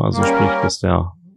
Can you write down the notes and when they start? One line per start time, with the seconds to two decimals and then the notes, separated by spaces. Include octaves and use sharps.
0.13 A#3
0.17 G3
0.21 A#4
0.25 C#4